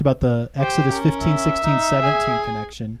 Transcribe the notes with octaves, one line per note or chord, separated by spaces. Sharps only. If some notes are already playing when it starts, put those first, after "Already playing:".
G4 C5 G5
C#4 A#4
E5
D#4
G#4 G#5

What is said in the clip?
about the Exodus 15, 16, 17 connection